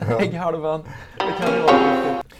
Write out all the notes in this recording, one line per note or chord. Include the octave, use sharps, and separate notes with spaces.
G3
A#3 C#4
C4 F4 G4 G#4 C#5